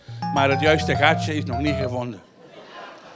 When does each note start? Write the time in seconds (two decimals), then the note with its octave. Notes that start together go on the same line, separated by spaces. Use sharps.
0.08 A#2
0.22 F3 G#5
0.37 G#2 A5
0.51 E3 G5
0.66 F2 F#5
0.81 C#3 F3
0.95 A2 F5
1.09 F3
1.24 G#2
1.38 F3
1.52 E2 F5
1.67 B2 F#3 E5
1.81 A2 D#5